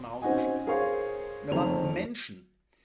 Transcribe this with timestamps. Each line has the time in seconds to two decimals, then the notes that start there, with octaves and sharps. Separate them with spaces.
0.22 C4 C#4 D#4 F#4 D#5 G#5
0.67 G#4 A#4 C5 C#5 F5
1.51 F#1 F2 D#3 A3 C4 F7